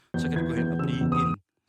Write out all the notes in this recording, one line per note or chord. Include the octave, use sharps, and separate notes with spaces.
E2 G6
E3 G#6
E2 G6
C#3 E6
E2
D#6